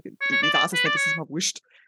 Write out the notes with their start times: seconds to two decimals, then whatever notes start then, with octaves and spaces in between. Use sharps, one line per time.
0.21 C#5
0.31 C#5
0.42 D5
0.53 D5
0.74 B4
0.86 D5
0.96 C#5